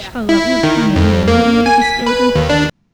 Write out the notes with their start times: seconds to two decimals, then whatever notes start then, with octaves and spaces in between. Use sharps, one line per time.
0.29 E4
0.63 D#3
0.96 F2
1.28 A#3
1.66 G#5
1.82 B6
2.07 B4
2.35 D#2
2.50 D4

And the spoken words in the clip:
træder ud på en anden måde. Hvordan vil du beskrive det?